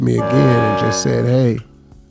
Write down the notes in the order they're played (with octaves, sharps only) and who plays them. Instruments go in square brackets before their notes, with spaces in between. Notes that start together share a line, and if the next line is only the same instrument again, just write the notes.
[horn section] F#2 D5 G#5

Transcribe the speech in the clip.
me again and just said, Hey,